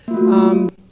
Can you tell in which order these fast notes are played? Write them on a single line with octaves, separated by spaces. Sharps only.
A#3 F4 A3 F#4